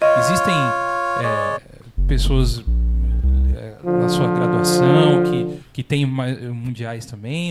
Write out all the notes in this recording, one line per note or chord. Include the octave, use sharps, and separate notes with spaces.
F4 C#5 D#5
G#3 C#5 D5
F#1
A#1
C2
D3 F3